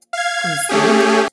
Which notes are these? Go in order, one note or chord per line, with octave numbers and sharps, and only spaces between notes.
F5 G#6
A3 C#4 G4 G#4